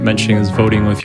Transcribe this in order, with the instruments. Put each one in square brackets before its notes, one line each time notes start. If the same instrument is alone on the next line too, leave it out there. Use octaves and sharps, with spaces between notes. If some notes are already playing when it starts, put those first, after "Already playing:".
Already playing: [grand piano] C#4
[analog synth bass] A2 [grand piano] C#3
[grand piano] F#3
[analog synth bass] F#2
[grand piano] C#2
[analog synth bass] E2
[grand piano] C#2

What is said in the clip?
mentioning is voting with